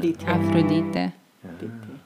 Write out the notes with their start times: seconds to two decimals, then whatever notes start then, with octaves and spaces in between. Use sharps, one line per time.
0.19 G2 E3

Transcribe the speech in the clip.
Dite. Aphrodite. Dite.